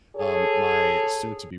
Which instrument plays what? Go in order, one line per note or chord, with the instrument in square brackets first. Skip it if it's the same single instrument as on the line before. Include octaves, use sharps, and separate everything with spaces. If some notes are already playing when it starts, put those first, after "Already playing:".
[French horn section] G#4 A4 C#5